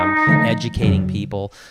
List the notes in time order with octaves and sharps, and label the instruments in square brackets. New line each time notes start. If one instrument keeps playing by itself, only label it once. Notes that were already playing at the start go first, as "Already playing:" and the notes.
Already playing: [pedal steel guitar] D#4
[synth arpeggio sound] D3 F3 A3
F#2 C#3 F#3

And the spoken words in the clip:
I'm educating people.